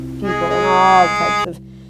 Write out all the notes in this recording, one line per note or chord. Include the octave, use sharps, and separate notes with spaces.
G#3
G#3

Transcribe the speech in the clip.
people and all types of,